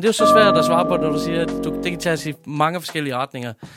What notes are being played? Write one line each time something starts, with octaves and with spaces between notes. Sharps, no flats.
G1 D#5 D6
F#1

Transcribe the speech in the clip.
Det er jo så svært at svare på, når du siger, at du, det kan tages i mange forskellige retninger.